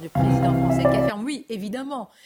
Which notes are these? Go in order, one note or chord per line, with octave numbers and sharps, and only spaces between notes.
C2 C3 E3 F5
F5
E5
D5